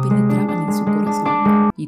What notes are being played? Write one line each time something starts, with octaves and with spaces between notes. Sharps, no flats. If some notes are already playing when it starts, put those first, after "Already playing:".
Already playing: C3 D#6
G#3
D4
D4
G#3
G#3
D4
D4 D6
G#3